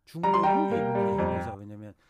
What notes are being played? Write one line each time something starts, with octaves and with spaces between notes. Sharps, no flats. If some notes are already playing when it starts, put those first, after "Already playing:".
G3 A#5
C6
G3 G5 A#5
A#3
G3
F2